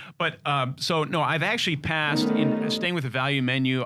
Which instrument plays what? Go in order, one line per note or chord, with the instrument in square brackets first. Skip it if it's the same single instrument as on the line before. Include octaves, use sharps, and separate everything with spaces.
[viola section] D#3 G3 A3 B3 C#4 D#4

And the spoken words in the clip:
but um, so no, I've actually passed in uh, staying with the value menu.